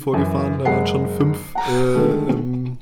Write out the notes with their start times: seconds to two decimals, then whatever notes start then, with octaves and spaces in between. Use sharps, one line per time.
0.13 F#2 E3
0.65 F#1 G#3 F#5 C7
1.55 F#5 A#5
1.94 D3 D#3 G#3 A3